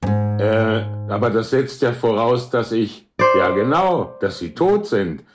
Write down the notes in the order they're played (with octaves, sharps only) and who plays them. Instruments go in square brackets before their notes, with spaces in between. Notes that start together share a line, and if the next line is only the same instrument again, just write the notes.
[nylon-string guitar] E2 G#2
[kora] C5 D5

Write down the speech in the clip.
äh, aber das setzt ja voraus, dass ich, ja genau, dass sie tot sind.